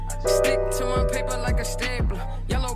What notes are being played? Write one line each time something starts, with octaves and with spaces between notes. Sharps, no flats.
F#4 G4 B4 D5 D#5